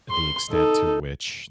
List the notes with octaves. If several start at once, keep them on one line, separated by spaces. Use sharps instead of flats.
C6
D#4 A4